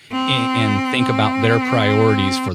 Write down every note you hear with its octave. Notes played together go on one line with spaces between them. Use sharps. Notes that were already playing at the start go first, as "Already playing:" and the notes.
C4
C4